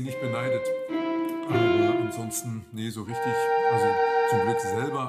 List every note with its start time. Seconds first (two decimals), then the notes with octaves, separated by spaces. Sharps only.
0.10 C5
0.90 E4
1.47 E4 F4
3.10 A#4 G5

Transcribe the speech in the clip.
nicht beneidet. Aber ansonsten, nee, so richtig, also zum Glück selber